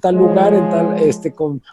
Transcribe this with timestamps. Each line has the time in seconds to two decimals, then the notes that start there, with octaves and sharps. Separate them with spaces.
0.13 F3 G#3 C#5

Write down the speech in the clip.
tal lugar, en tal, este, con,